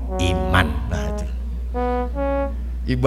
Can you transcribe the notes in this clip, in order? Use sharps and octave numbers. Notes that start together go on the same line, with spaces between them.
F#3
G#3
B3
C#4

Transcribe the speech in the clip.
iman. Nah itu Ibu